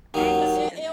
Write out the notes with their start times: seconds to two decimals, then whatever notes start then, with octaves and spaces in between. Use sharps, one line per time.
0.14 D#2 D#3 F#3